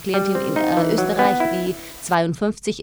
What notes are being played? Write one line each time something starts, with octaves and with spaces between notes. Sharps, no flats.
G3
C4
D#4
E3
F#3
B3
E4